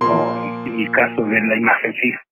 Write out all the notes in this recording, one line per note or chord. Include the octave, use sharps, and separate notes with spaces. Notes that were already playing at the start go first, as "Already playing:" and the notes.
A#2 F3 A#3 C6